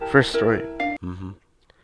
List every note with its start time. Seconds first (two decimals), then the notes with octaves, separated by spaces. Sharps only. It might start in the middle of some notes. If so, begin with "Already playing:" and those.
Already playing: E4 G4 A#4 A5
0.34 E4 A#4
0.79 D4 F5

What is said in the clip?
First story. Mm-hmm.